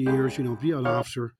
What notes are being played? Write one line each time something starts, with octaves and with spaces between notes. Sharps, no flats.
C#2 C#3 G#3 G4
D#3 C#5 F5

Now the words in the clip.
years, you know, be an officer.